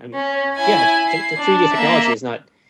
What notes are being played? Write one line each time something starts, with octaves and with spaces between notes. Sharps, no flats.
C#4
E4 G#5
C7
D4
A#3 E5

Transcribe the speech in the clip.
I mean, yeah, if, the, the 3D technology is not.